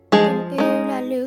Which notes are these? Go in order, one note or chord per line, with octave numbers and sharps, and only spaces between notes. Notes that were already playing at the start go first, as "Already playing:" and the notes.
F3 G#3 G#4
G#3 D#4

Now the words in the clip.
tình yêu là liều